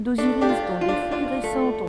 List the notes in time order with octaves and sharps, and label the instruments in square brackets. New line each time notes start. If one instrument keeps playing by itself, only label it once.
[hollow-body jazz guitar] A3 [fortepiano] D4
[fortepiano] D4 G4
[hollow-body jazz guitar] F4
F4
[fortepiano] D4
[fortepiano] D4 [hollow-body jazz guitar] F4
[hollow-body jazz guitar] A3